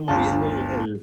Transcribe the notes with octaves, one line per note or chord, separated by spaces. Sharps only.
G1 D2 F4 A5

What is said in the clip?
moviendo el,